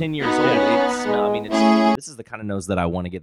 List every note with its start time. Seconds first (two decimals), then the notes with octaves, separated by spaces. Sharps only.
0.21 B3 D#4 F#4
0.53 C#4
1.06 G#3
1.50 A3 C#4 E4 G#4